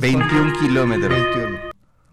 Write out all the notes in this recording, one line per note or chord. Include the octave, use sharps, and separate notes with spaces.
D#4 G#4
F4 A#4
D#5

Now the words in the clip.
21 ¿cuánto? kilómetros. 21.